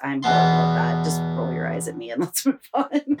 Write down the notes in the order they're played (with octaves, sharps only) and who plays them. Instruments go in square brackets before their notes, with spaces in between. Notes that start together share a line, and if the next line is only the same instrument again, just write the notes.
[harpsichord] E2 B2 B3 C6